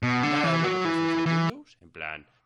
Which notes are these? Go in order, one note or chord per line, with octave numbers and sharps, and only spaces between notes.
B2
D3
E3
F#3
E3
E3